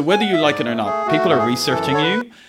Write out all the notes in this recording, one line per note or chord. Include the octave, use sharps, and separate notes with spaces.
G#5
F#5
E5
G#2 D5
A3
A3 G#4
A3 F#4
G#2 F#4
G#4
E3
F#2 A4
D3 C#5
B4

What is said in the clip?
whether you like it or not, people are researching you